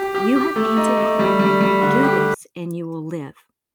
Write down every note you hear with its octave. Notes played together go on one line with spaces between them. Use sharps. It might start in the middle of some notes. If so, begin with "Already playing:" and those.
Already playing: G4
G4
G4
A3
D#4
A3
G3
G3
G3
D3
G4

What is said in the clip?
You have answered correctly. Do this, and you will live.